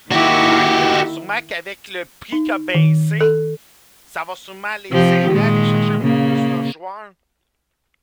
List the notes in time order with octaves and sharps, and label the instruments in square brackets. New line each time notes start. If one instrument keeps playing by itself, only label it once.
[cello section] D#3 A#3 E4 [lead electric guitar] F#4 G4
[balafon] D#4
D#3
A4
[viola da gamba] C3 F3 G4
A#2 D#3 G#3
C#3 A#3